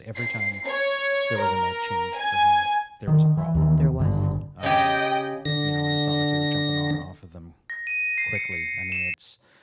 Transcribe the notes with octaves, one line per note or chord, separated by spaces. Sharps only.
C7
C#5
A#4
G#5
D3 D#3
E3
D#2 D#3 E3
G#1 G2 D3
C#3 G4 D#5 G5
D3 A#6
A#6
D#7
C7
C#7
C#7
E7